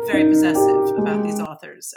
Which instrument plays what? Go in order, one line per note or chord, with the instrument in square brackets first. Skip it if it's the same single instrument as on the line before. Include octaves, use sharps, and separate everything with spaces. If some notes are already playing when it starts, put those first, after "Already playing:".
Already playing: [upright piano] A#4
D#4
G4
G#3